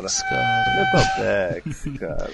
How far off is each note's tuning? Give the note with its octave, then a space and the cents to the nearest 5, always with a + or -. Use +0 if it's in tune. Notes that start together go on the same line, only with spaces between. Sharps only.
G5 -35